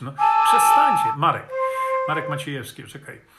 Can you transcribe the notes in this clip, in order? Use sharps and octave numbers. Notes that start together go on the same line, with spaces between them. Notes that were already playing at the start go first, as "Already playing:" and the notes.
G#5 A5 D6 E6
C5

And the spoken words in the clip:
No, przestańcie. Marek, Marek Maciejewski, czekaj.